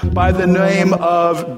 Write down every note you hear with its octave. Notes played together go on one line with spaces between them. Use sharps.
F2
F#2
E2
F#3
F3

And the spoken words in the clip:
by the name of